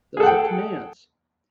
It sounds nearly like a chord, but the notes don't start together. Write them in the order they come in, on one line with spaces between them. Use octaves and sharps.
G#4 A4 F#5 G5